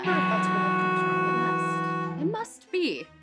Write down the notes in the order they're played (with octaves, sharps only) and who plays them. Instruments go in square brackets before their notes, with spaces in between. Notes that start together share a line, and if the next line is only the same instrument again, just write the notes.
[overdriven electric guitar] E3 F#3 [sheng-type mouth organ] F#4